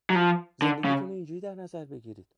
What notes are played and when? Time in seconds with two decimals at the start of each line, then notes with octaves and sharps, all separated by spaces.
0.10 F#3
0.15 F3
0.62 D3
0.85 C#3